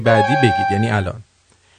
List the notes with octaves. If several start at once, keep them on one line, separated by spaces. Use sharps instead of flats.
C#5
G#5
G5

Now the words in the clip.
بعدی بگید. یعنی الان.